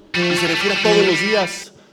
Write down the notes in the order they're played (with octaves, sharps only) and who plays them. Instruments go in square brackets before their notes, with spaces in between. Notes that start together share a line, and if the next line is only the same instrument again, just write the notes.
[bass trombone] F3 [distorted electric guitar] G3
[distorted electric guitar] A3
G3
A3
G3
A3
G3
A3
G3
[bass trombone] F3 [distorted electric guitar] A3
[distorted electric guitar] G3
A3
G3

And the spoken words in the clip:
Y se refiere a todos los días.